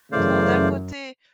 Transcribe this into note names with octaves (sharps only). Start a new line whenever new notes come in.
F#2 C#3 E3 A3 C5 D5 F5